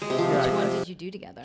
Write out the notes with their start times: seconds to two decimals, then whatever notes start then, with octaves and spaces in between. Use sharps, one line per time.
0.02 G#3
0.10 C3
0.18 F3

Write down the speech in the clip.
yeah. Which one I- did you do together?